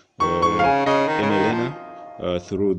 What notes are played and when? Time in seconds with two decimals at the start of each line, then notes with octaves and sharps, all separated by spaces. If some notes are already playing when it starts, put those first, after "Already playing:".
0.20 D#3 C#6
0.42 G#2 C#6
0.59 F5
0.64 C#3 G#5
0.86 C#3 D#5
1.08 D#3
1.22 C#3
1.30 D#3
1.52 F3